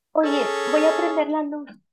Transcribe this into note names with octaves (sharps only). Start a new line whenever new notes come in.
C#4 G#4 A4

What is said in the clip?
Oye, voy a prender la luz.